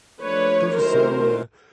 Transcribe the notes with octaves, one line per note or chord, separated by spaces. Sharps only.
F3 A3 D4 B4 C#5
D#3 F#3 A3 C#4 E4 A#4 C5